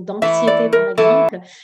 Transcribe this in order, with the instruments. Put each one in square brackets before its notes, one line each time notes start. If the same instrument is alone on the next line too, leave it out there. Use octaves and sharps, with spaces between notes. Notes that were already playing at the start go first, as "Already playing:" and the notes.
[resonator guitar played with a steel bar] E3 A3 E4 [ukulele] E5
[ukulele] D5
A#4
[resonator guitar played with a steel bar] E3 A3 E4 [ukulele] A4